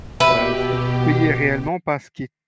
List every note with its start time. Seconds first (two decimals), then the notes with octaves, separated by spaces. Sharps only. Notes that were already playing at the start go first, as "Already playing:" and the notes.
0.20 B2 G4 B4 E5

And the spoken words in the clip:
euh, ce que vous payez réellement, pas ce qui est